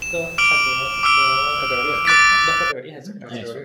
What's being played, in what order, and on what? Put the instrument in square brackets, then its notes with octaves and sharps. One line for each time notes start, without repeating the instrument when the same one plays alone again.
[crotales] E7
D6 F6 D7 F#7
D6 E6 F6 D7
D6 F#6 A6 B6 D7